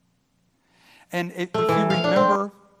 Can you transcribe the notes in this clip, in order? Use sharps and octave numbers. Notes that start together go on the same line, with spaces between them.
A3
E3
F5
D4
C4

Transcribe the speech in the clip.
And if you remember